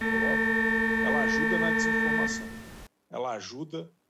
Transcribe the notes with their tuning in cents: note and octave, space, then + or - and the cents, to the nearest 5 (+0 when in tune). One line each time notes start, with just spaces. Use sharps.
A3 +30 A#4 -25